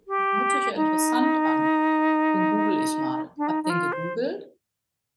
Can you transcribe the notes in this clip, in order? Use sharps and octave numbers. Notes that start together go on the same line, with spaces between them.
G4
D#4
D4
D#4
D#4
F4
C5